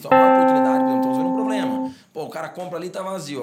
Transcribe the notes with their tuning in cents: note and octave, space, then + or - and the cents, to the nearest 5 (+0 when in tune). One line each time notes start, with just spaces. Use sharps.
C4 +0 A5 +0